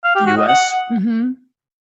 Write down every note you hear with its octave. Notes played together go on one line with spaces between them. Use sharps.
F5
G4
F#4
D#5
F#5